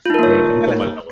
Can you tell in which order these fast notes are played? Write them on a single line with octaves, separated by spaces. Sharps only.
F4 D#4 A#4 A#3 C#5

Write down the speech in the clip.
אה, אין פה מה להראות.